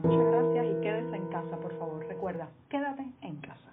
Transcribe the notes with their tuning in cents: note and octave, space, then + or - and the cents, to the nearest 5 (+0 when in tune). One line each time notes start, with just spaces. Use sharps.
E3 +5 A#4 +0